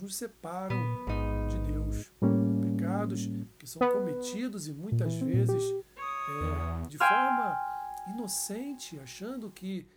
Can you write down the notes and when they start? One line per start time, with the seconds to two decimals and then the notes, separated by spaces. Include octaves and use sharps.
0.70 A#2 B3
1.07 A1 G#2 D#4
2.22 A2 G3 A#3 C#4
3.81 B3
4.92 A#2
5.05 E3
5.21 C4
5.34 A#2
5.49 G4
5.97 C#5 D#6
6.41 E2
7.00 G5 G#5 C6 E6 F6